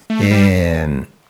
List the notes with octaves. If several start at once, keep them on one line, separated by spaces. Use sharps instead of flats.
A3
G3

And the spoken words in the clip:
é